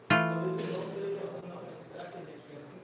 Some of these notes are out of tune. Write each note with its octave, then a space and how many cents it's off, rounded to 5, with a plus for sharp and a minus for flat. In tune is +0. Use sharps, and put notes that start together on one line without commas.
E3 +0 A3 +0 F4 +0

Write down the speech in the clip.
Talvez o irmão esteja pensando, não, mas será que a gente pensa assim?